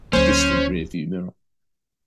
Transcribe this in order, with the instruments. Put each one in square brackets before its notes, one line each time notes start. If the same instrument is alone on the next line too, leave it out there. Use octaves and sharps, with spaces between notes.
[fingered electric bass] D2 F#3 A#3 [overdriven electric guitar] C#4 [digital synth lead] C5